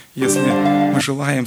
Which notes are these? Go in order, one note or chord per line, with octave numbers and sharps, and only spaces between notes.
D3 G3 D4 G4
C5
F5
F5
F5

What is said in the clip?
если мы желаем